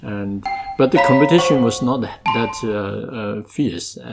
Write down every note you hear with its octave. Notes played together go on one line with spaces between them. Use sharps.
G5
C#5 F5 A#5 B5 B6
C5 F#5 C#6
A5 C6